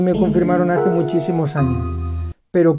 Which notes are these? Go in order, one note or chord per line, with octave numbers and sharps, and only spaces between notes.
B1 E3 G#3 A3
D3
F4 G#4 A#4 E5 F#5
E2 C3 F4 D#6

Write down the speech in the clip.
me confirmaron hace muchísimos años, pero